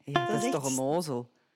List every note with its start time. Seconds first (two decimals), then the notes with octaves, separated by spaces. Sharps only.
0.16 F4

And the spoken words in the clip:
Ja, dat, is, echt, toch een ozel.